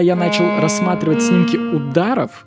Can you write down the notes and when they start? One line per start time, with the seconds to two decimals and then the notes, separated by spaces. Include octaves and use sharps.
0.15 G#3
1.11 A#3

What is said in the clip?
я начал рассматривать снимки ударов